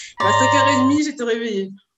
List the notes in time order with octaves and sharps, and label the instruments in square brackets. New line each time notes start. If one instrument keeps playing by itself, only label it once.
[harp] G#2 C#5 C7 [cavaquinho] D5 [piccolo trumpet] A#5 [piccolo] C6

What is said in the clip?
bah, à 5h30, j'étais réveillée.